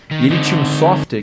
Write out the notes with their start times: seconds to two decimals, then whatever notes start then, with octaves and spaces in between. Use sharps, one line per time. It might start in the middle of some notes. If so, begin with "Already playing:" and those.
0.11 D#3
0.30 D3 C4 D#4